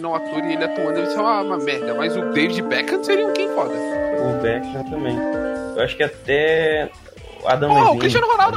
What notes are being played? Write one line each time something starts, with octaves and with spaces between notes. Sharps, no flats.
D4 D#5
D4 F5
D4 D#5
A4 D5
D4 A#4
D4
A4
A4
A#3 D5
C5
A4
A#4
A#3 C5
A4
D4
A4
D4 D5
A4 C5
D4 C5
D4 D#5
D4 D5
A4
C4
C4
C4
D#4
C4 D5
C5
C4 A#4
C5